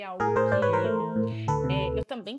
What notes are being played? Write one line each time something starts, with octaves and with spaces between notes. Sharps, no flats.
A2 G#4 A#4
A2 A#4 C5
G#2 C5 D5
B4 C#5
E3 A#4 C5
A3
A3
A2
A2
D2 A4 B4
C3